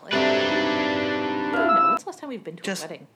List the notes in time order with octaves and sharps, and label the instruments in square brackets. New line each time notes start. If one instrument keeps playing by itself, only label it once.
[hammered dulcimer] C3 F#3 [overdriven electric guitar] D4 B4 [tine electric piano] G4 A4 C5
[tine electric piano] D#4 G4
[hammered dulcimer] E4 F5
[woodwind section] E6